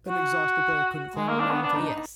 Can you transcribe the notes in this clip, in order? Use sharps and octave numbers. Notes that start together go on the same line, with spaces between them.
F#4
G#3
A#3
D4
B3
D4
D#4
D#4